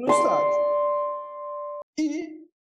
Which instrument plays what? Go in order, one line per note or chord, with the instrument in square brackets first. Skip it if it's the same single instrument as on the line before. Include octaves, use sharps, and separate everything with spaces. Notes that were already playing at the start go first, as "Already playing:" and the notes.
[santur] D5 C6